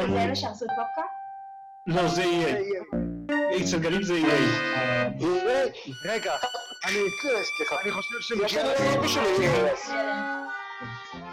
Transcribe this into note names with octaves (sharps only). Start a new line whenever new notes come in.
G2
G5
F5
A#1
D4 A#5
F#2
F#6
D3 B3 E4 C5 D#5
F#4
F#6
D6
G#2 C3 C#4 F5 B6
G2 A#3 F#4
A4 C#5 D5 G5 A#5
D2 A#2 C#3 C#5 B6 C7
F#3 F4 D5 G5 A5 C#7
C#4 F#6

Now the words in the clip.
רגע, זה אלה שהרסו את PopCap? לא, זה EA. אצל גלית זה EA. רגע, אני סליחה. אני חושב יש שמגיע... לנו עוד מישהו ל-EA אז.